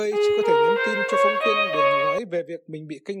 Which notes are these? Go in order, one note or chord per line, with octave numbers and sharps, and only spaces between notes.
G#4
A#4
C5
C#5
D#5
C#5